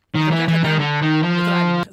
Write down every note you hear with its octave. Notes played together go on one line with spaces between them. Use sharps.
D#3
E3
E3
D#3
D3
D#3
F3